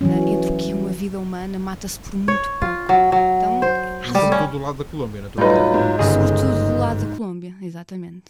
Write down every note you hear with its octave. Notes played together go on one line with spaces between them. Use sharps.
E3 F#3 C#4
C#5
F4
F#3
F#3
C5
G3
C#4
A2 F#3 G3 D#4 F4 B4
G#2
G1 C#3 G#4 D#5